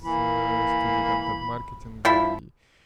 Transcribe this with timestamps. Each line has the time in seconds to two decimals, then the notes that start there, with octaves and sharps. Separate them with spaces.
0.02 E3 A#3 B5
2.05 F3 E4 B5